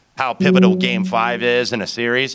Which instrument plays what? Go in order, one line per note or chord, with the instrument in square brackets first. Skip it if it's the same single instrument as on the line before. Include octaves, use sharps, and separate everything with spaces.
[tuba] F#3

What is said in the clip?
how pivotal Game Five is in a series.